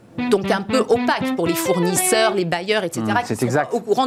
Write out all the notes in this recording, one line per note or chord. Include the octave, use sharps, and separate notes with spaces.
B3
G3
A3
B3
C4
E4
C5
B4
A4
G4
F#4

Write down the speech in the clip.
donc un peu opaque pour les fournisseurs, les bailleurs, etc., mmh, qui sont au courant